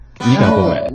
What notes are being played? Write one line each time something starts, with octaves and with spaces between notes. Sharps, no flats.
G3 B3
G2 C#3 B4 C#5 D5 E5